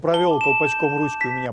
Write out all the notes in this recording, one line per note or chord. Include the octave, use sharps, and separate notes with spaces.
A5 G7
D6
E7
A5
G6
A5
D6
A5 B6